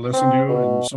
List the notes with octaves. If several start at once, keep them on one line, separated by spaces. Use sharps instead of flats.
C4
B2